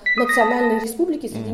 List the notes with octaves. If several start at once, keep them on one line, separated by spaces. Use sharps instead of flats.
B6
D#6
A#6
A5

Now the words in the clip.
национальные республики, среди mm-hmm.